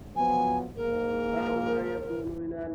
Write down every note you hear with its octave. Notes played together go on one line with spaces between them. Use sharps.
F3 F#3 B3 G#5
G#2 A#3 A#4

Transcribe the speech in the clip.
باب ما يكون